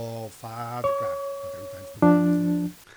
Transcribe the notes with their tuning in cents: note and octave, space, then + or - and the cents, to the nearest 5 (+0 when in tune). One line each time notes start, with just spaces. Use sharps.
C#5 +0 C#6 +45
F3 +0 D4 +0